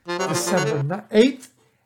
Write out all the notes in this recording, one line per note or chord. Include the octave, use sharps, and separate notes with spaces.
F3
C3 F#3
A2 D#3
F3
A#2
A2 F3
F#3
A3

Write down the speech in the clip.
December 8th.